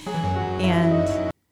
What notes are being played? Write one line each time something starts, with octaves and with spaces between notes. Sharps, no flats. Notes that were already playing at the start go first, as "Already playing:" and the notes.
F#3 G#4
E3
F#2 F#3
F#4
E4
D#4